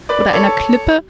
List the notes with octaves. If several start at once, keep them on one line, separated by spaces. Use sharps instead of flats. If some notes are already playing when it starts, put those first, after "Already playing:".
B4 D5
A4 C#5